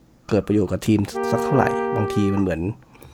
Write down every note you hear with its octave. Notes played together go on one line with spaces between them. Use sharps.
A#3 G4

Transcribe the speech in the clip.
เกิดประโยชน์กับทีมสักเท่าไหร่ บางทีมันเหมือน